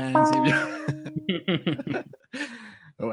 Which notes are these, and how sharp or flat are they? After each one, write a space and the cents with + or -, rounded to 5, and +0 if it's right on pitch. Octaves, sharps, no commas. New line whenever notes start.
D#4 -20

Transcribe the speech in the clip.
Hands y... o